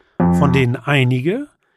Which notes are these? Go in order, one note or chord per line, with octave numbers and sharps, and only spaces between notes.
F2